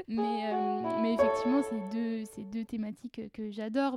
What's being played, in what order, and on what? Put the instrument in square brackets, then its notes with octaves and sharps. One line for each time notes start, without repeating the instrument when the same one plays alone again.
[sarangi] G#4
F#4
E4
[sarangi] A4 [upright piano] C#5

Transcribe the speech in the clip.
Mais mais effectivement, c'est deux c'est deux thématiques que j'adore.